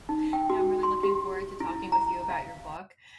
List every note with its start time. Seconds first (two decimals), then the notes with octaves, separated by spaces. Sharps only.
0.09 D#4
0.33 G5
0.50 F#4
0.83 C6
1.03 G4
1.60 E4
1.92 A#5
2.30 F5